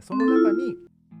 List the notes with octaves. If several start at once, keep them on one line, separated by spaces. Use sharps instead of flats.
C4
A4
E4
F4